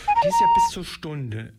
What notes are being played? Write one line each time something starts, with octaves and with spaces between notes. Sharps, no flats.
G#5
A#5
D5
A#5